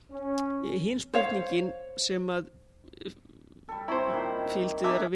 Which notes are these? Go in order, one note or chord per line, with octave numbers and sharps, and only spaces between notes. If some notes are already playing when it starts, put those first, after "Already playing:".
C#4
C5 C#5 F5
G3 A4
C4 E4 C5 C#5 A#5
A#2 D#3
D4 G#4 E5 A#5 D6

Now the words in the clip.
Hinn spurningin sem að fíldið er að